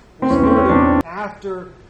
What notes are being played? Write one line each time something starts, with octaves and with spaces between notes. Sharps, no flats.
C4
E2 C3 E3 C#4
C4
C#4
E2 C3 E3 D4